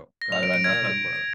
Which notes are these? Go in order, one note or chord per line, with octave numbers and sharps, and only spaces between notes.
A#6
F7
D7
D7
G#6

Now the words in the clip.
cada, Vale, no, cada no- temporada.